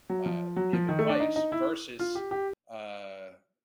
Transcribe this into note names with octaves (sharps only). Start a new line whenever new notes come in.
F#3
F3
F#3
F3
D#3
A3
D4
D#4
D#4
E4
F4
G4
G4